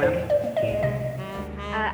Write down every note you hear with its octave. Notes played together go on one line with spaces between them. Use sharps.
A2 C5
A2
D5
A#3
D#5
A2
C3 D#5